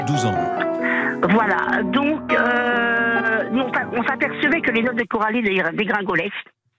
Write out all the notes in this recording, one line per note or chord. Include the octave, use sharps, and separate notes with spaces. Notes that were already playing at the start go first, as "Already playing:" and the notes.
Already playing: G#3 C#4 G4 F#5 G5
D#3 F#4 F#5
C3 F4 F5
F#3 E4 E5
B3
C#3
F2
F#3
E2
B2
E2
A#3 D#4 D#5
D4
G3
B2
A3 G4 G5
D4
E3
G2
A#3
D3
G3
D3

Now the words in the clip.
12 ans, ouais. Voilà, donc euh, on s'a- on s'apercevait que les notes de Coralie dé- dégringolaient.